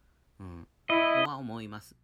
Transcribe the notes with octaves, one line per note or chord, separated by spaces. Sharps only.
E4 D#5